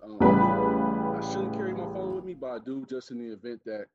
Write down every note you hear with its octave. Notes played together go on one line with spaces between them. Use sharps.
A1 C#3 G3 B4 B5